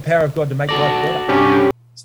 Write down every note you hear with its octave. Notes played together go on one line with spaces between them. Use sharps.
F#4 A4 D5 A#6
G2 C3 C#4 D4 G4